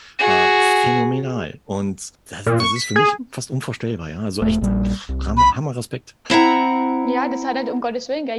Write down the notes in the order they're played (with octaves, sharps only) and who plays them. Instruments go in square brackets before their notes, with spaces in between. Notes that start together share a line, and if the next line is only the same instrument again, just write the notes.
[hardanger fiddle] F#4 G#4
[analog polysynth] A#2
C#6
B6
G#4
[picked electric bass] E1 A3
A#1 G3
C2
[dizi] B5
[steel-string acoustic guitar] C4 E4 F#5 A#5